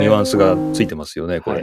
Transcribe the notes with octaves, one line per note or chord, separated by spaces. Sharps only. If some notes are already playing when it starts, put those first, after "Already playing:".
Already playing: C4
D#3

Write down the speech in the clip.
ニュアンスがついてますよね、これ。